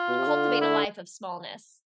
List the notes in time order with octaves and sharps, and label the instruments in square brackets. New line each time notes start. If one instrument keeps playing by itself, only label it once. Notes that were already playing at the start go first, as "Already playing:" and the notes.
Already playing: [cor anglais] F4
[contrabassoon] B2
C3
D3
[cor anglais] E4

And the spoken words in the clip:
cultivate a life of smallness.